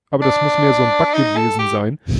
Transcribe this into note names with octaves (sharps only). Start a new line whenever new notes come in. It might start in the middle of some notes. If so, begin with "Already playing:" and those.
D4
D#4
A4
G4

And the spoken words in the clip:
Aber das muss mehr so ein Bug gewesen sein,